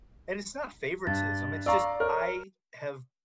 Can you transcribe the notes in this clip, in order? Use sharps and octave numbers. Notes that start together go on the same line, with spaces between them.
G2 A6
D5 F5 A#5 C#6 E6
A#4 C#5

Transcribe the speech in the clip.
and it's not favoritism. It's just I have